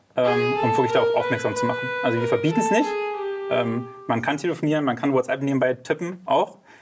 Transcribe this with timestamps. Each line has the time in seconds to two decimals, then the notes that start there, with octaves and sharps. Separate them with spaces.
0.24 G#4
0.57 A4
0.89 A#4
1.21 B4
1.54 B4
2.18 A#4
2.51 A4
2.84 G#4
3.16 G4